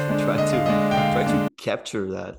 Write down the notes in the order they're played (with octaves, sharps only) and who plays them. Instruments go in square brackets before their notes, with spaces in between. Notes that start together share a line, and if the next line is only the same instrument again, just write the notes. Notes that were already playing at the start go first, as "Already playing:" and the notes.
Already playing: [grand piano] D3 C5
G#3 D4
D3 D#5
F5
G#3 D4 D#5
G5
D3 F5
G#3 D4